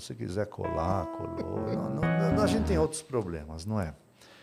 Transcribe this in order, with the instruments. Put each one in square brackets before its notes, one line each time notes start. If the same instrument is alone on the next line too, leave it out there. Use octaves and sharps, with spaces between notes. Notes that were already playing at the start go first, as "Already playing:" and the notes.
[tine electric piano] E4
A2
[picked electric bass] E3 [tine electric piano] C#5 D#5 F#5
[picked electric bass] F2 A#2 C#4
D#2